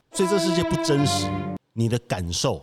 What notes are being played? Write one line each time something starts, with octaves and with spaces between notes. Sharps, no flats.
E4
G2 D3 F#3 F4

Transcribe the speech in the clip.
所以这个世界不真实，你的感受、